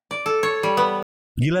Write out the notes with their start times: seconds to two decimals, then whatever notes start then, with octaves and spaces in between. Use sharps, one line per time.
0.11 D5
0.26 A4
0.43 C#5
0.63 G3
0.77 B3